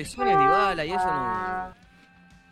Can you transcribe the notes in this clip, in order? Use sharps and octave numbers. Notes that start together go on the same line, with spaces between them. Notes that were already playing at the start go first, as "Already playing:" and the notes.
G4
F#3